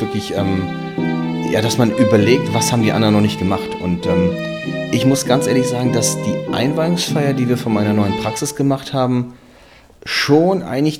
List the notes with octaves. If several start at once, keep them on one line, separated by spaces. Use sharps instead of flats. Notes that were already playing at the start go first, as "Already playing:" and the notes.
Already playing: G4
E3 G3 C4 G4
E3 B3 D#4 G4
A4
F#3 A3 E4
C5
C3 E3 A3 B4
A4
D#3 G3 D#4 G4
A4
F#3 A3 D#4
E3 A3 E4 B4
D#5
D#3 F#3 C4 D#4
C5
D#3 G3 B3 D#4 B4
D#3 G3 C4 D#4 C5
C5
F#3 C4 D#4 B4
A4
C3 D#3 A3 G4
A2 F#3 A3 E4 A4
A4